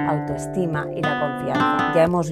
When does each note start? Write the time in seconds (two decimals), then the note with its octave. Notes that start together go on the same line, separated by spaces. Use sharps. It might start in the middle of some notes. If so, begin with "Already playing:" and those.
Already playing: D3
1.03 B3
1.55 D4
1.60 C4
1.79 B3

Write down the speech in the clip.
autoestima y la confianza. Ya hemos